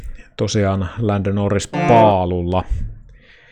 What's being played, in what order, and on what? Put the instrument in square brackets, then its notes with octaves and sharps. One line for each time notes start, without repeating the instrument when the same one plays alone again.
[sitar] D3 [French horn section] F3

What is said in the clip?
tosiaan Landon Norris paalulla,